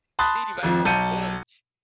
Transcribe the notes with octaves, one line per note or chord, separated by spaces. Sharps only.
A5 B5 C6 D#6 F#6 A6
G#1 F2 F3
B1 A5 G6 C#7 D#7